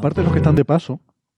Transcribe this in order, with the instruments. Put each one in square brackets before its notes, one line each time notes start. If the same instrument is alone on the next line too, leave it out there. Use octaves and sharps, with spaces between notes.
[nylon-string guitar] F2 C#3 E3 G3 A#3 B4